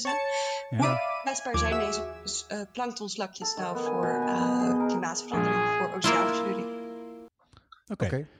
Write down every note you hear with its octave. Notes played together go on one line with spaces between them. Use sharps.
C#5 A5 C#7
D5 E5 F5 B5 D6 D#7
G#5
D#2 F3 D6 G#6
F#4 G#4 E5 E6
A4
D#3
B3
G#5
B2
G#5
B3
G#4
A#4
A#1 A#2 G#4
A#3 E4 F4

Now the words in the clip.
ze. Ja. Hoe kwetsbaar zijn deze eh planktonslakjes nou voor eh, klimaatverandering, voor oceaanverzuring? Oké.